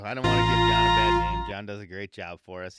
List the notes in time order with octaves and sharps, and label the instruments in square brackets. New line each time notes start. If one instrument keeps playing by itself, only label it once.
[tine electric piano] A1 [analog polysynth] F4 [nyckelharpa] A#5